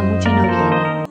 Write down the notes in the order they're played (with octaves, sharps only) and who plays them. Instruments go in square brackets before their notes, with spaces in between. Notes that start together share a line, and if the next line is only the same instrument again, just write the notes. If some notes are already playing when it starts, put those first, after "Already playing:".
Already playing: [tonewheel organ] F#2 [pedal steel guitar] C5 D#5
[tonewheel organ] A#3 [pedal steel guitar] A#4 D5
[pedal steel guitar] A#4
A4 C5
[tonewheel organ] D#3
[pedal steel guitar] C5 D#5
A#4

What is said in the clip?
mucho y no viene,